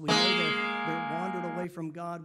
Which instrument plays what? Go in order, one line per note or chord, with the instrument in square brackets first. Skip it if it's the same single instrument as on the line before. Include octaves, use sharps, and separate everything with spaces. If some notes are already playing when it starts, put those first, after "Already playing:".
[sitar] G#3 A#3